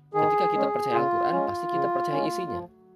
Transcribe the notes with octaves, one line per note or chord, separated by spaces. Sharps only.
D#3 G#4
G#3 C#4
C#3 F4
G#3 C#4
C#3
G#3 C#4
F3